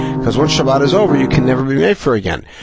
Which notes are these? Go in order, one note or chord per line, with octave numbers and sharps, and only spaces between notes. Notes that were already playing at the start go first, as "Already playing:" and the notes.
Already playing: C#2 C3 D#3
C3
D#3
C3
F#3
C2
D#3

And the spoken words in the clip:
because once Shabbat is over, you can never be made for again.